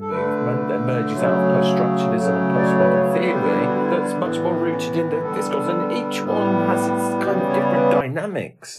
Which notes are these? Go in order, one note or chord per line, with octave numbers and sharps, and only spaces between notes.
A4
D3 A3 B4
C#3 F#3 A3
C#3 F#3 A3
D5
C#5
B4
C#5
D3 G3 B3 B4
G4
D4
E4
F#4
E4
D4
A2 E3 B3
C#4
B4
B4
D3 G3 B3 A4
A2 G3 B3
G4
C#3 G3 B3 F#4
C#5
D5
C#5
B4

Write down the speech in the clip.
movement that emerges out of post-structuralism and postmodern theory that's much more rooted in the discourse. And each one has its kind of different dynamics,